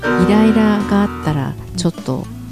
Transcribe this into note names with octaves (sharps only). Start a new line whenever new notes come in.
B2 D3 A#4 D5 G6